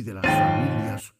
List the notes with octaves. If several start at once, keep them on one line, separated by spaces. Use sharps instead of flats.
D#2 G#2 D#3 F3 C4 G5 A6 D#7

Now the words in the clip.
de las familias